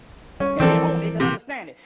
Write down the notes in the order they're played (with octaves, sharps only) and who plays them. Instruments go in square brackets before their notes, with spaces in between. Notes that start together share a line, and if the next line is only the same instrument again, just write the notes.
[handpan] G3 [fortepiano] C#4
[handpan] E3 F3 A#4 [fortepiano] C4 D4 A4
[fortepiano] C3